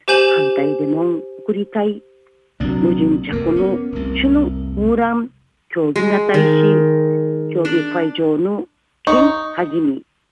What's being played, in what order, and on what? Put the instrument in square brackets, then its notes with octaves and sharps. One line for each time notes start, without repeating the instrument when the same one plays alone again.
[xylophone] G4 C5 G#5 G6 E7 F#7
[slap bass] A#1 C3 A#3 [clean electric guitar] F#3 D4
[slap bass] F1 F2 [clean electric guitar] A#3
[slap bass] B3 C#4
F1 C2
[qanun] G#3
D#3
D4
[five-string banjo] D#4 [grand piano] C#6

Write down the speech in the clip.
反対でも送りたい無人着の首のウーラン競技な大使競技会場の県はじめ、